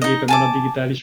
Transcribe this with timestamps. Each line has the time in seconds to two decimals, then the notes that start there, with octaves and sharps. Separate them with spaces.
0.02 D#4 D#5
0.28 G#5 A5 D6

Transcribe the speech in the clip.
gépemen a digitális